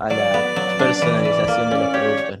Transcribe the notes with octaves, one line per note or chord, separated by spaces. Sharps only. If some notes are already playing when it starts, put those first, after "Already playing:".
F#3 D5
B3
F#3
D4
E3 D5
E3
A#3
C#4
G4 C#5